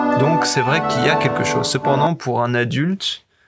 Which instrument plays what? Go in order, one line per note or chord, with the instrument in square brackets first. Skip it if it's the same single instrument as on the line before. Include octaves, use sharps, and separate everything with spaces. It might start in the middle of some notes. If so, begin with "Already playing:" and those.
Already playing: [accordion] B2 B3 D4
A5
A5
F#5
A5
E2 D3 A3 F#5
E5
F#5
A5
B2 A3 D4